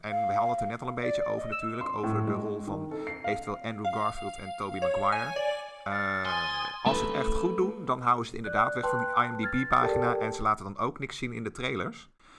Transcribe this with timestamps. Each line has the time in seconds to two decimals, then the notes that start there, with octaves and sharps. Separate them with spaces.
0.10 F5
1.02 D5
1.21 D5
1.37 D#5
1.52 E6
1.81 C6
2.04 A2
2.27 G#3
2.67 D#3
2.91 A4
3.07 C7
3.24 F5
3.85 F5
4.82 C#5
5.12 G#5
5.36 D5
5.92 F6 A6
6.25 G#5 C6 D#6
6.86 A3 A4 B4
8.44 D5 F#6
8.83 B4 G5 A5 C6 F#6
9.43 F6 G#6 A6
9.81 G4 A4 A#4 D5 G5 A5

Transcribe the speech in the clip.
En we hadden het er net al een beetje over natuurlijk, over de rol van eventueel Andrew Garfield en Tobey Maguire. Uh, als ze het echt goed doen, dan houden ze het inderdaad weg van die IMDb-pagina en ze laten dan ook niks zien in de trailers.